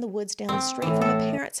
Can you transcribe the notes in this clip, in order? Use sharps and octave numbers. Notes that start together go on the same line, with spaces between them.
C4
A2 E3
A4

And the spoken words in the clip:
the woods down the street from a parent's